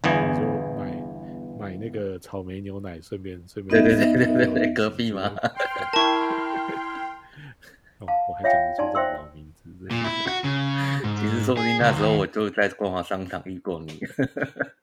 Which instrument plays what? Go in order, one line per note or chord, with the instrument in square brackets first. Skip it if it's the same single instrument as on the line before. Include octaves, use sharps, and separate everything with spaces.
[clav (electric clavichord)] G1 E2 E3 G#4
[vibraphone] B3 D#4 D#5 E5
[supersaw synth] G5 C6 F6
[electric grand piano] E4 A#4 [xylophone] A5 C#6
[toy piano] F5 A5
F4 C#5 E5 F5 G5 G#5
D#4 D5 G#5 A5 C6
C5 E5 G5 C6 E6
[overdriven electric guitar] A#2
E4
F#4
C#3
G#2
G#4
C#2
D#2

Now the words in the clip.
你就买。买那个草莓牛奶，顺便顺便对对对对对，隔壁吗？哦，我还讲得出这种老名字，真的是。其实说不定那时候我就在光华商场遇过你。